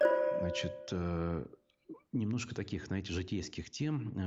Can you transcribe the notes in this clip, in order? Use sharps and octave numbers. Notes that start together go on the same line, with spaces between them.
F4 C5 D5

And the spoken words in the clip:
Значит, немножко таких, знаете, житейских тем.